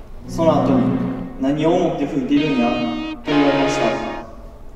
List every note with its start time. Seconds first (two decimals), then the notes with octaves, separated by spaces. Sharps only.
0.22 B2 F3 F#3 C4 F#4
2.37 D#4
3.28 D#4 F4 G#4 A#4 C5